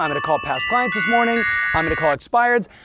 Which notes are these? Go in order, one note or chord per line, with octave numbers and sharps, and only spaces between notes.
C#6 D6 A6 E7 F#7
B6 F7
F#6 C7 C#7
D6 G#6 A#6 C7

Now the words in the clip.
I'm going to call past clients this morning. I'm going to call expireds.